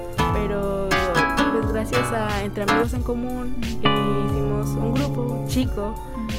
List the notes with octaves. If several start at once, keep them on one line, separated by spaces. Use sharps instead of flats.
E3 B3 A4
F4 G4 G#4 F5 F#5
B3 C#4 E4 G#5
F#3 A3 B3 C#4 D4
B2 G#3 F#4 D5 E5
F#3 C4 D4 E4 F4
C#3 G#3 B4 D5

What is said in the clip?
Pero pues gracias a Entre Amigos en Común hicimos un grupo chico,